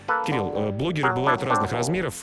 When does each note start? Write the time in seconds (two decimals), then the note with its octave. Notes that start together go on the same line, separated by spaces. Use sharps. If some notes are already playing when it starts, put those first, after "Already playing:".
0.08 A#3 A4 B4
0.32 D3
0.55 G3
0.79 D2
1.03 F#3 G#4 A#4
1.26 D#2 D4 E4
1.50 F#3 C4 D4
1.74 D#2